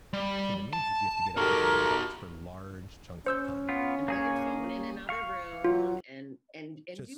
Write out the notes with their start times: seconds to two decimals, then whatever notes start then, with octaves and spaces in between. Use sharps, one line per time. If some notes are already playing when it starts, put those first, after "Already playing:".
0.13 G3
0.73 A5
1.37 D#4 F#4 G4 A4 A#4
3.26 C#4 C5 E6 G6
3.69 B3 F4
4.08 A#3 G#4 C#5
5.09 F5 C#6
5.64 F#3 F4